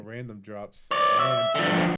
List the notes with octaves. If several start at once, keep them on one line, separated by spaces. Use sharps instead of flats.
C#5 D5
E5
D3 F3